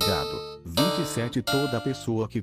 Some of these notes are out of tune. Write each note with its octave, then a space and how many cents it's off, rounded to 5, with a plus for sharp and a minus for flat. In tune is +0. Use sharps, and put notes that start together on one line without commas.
A4 +0 D#5 +0
D3 +0 D#4 +0 D5 +0
D4 +0 F5 +0